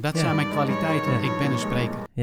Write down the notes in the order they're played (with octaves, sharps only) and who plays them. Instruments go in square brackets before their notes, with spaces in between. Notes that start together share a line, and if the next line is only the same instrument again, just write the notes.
[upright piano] D#3 [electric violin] D5
[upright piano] G2
G#3
[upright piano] G2 [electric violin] C#5
[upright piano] D#3
G2
[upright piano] F3 [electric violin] C#5
[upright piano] A#2
G#3
A#2